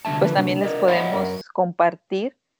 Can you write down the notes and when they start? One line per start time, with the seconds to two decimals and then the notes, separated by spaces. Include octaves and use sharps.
0.05 C2 D3 F3 E5 A5
0.21 D3 F3 B4
0.36 C2 D4
0.62 A#4 D5 D#5
0.88 C#5 D#5 E5 F#5 B5
1.14 F#2 A#4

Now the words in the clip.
pues también les podemos compartir